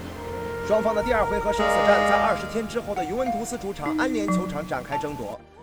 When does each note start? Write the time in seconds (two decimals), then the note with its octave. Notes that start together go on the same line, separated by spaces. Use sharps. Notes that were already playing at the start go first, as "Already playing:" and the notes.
0.16 A#4
1.59 G#3 D5 F5
2.96 F#5
3.26 F5
3.86 D#4
4.28 F#3
4.92 A5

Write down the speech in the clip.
双方的第二回合生死战在二十天之后的尤文图斯主场安联球场展开争夺。